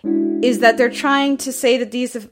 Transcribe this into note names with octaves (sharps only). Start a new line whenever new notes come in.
G#3 C#4 D4 E4 F#4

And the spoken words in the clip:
is that they're trying to say that these